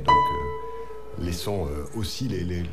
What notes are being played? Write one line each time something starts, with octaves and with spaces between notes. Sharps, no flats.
B5